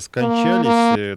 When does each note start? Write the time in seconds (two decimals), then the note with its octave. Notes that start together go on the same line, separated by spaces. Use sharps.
0.19 A#3
0.64 A#3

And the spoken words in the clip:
скончались. Э,